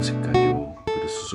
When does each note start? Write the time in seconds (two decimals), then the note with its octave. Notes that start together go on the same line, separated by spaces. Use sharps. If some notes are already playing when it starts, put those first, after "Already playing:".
Already playing: B2 A3 D4
0.34 F#4
0.87 A4